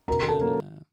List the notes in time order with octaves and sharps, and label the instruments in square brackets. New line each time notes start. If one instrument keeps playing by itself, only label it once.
[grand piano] B2 [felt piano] A#4 A#5
[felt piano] A4 A5
[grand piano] F#3 A#3 C#4